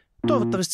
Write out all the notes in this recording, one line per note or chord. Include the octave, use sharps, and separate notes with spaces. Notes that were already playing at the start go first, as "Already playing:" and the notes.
A#2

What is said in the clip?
toivottavasti